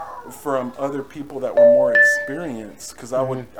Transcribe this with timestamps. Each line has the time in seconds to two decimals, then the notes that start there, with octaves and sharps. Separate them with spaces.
1.57 D5
1.95 A6